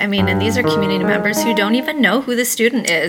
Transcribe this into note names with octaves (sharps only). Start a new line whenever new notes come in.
G2
D#3
G#3
D#4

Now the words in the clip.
I mean, and these are community members who don't even know who the student is.